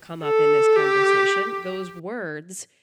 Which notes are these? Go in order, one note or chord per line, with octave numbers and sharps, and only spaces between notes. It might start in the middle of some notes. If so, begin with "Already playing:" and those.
A4
G4